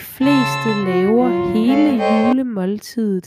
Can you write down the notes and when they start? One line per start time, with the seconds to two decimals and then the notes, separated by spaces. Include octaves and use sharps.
0.22 C#3 A5 C6 E6 A6
0.84 F#4
1.18 F#3 F4
1.66 G#3 C#4 A4 F5
1.98 A4 C5 C#5 D#5 G5